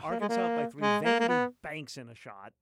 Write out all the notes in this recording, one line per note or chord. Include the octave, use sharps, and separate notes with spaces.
A#3
G#3
A#3
G#3
A#3
A#3
B3